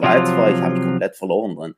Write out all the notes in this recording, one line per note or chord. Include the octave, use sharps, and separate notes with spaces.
C3 F3 F#3 F4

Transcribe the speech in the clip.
weiter. Ich habe mich komplett verloren drin.